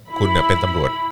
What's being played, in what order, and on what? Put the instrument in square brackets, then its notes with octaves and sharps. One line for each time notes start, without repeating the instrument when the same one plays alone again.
[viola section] E4 B5